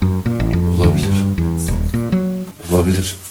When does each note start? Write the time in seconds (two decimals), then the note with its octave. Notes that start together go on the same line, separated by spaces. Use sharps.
0.02 F#2
0.26 A#2
0.40 A1
0.53 F2
0.83 D2
1.03 G2
1.38 E2
1.68 D#1
1.94 A#2
2.12 F#3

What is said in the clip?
Olabilir. Olabilir.